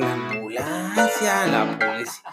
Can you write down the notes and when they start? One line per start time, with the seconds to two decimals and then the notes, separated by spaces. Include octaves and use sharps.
0.01 B2 E4 F#4
0.31 C7 E7
0.66 D#4
0.96 A4 B4 D5 F5 A#5 F#6
1.46 E3 A3 C#4 D4
1.81 C#5 G5 F6 G6 B6 C7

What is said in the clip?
la ambulancia, a la policía.